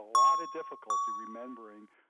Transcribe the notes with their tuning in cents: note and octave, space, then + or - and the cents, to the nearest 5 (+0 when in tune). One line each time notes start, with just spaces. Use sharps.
C#6 -30
C#6 +25